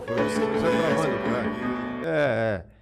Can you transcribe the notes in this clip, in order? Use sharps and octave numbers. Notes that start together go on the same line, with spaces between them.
C#5
D2 B4
D2
A4
D2
B4
D2
D2 C#5
G3
D2
D2
B2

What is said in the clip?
Foi, você foi se travando o cara. É, é.